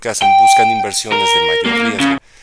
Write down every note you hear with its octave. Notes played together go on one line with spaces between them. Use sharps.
G5
A#4
A#3
C#3